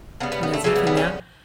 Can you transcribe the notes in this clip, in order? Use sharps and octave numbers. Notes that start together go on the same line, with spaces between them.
C#3 G3 B3
B3
B3
A3
C#3 E3 G3 A3
B3
B3
C#4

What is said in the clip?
Oder sie vielmehr.